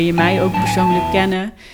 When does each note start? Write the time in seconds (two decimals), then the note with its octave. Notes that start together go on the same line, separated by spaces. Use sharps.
0.18 A2 F#3 B3 D4 G#5
0.54 A2 F#3 B3 D4 A5
0.66 G#5
0.78 A5
0.90 E2 B2 G#3 B3 E4